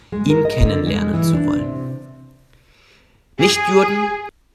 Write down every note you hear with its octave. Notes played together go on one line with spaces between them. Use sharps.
G#3
A#4
D#5
D3
G#3
E3
D4
C3
G#4